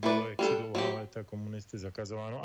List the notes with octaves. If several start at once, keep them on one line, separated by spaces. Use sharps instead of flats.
A3 E4 B4 D5
G3 D4 A4
F#3 C4 G4